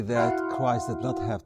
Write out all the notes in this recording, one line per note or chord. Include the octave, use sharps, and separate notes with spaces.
E4 F#4 F5 F#5 C6